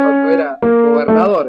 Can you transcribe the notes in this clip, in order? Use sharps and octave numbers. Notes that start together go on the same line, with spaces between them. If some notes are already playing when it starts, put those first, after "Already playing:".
Already playing: C#4
A#3
A3